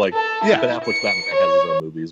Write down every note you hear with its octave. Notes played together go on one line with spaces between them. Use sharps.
A4
E4
C#7
C#5